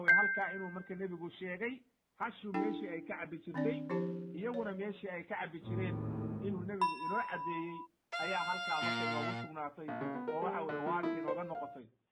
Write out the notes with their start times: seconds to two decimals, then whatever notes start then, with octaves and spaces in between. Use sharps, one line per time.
0.08 G6 C7
2.54 D4 E4 A4 G5
3.54 D#3 C4 D4 D5
3.90 F3 E4 G4 C5 A5
4.54 C#5
5.62 G#1 D#2 A2
6.81 B5
8.12 F5
8.82 A#2
9.88 A#1
10.01 C#3
10.14 B3
10.28 A#4
10.42 G3
10.69 D3
10.86 F3
11.03 E4
11.28 C5
11.55 F5